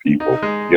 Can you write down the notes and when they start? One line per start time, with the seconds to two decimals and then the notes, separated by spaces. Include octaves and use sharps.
0.20 D#4
0.42 G#3